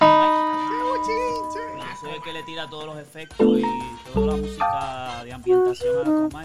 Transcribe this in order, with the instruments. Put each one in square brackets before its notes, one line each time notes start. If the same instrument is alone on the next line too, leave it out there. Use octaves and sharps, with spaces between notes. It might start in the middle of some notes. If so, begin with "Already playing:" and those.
[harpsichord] D#4 [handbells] B5
[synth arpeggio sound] A3 B3 D4 F4 A4 B4
A#5
B1 G3 A4
F5 G5 A5 D6 D#6
[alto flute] F#4
B4
D#4